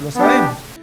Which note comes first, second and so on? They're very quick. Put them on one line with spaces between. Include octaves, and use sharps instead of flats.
B3 D4 G4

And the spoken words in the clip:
Lo sabemos.